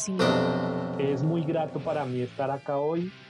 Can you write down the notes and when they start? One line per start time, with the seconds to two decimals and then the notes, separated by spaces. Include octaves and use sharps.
0.19 B1 F2 C3 D4 D#5 D6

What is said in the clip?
sin luna. Es muy grato para mí estar acá hoy,